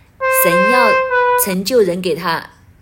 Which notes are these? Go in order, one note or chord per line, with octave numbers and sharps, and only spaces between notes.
C5
C5
B4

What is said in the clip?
神要成就人，给他